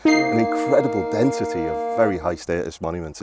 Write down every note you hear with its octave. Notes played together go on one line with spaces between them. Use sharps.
A#3 D#4 C7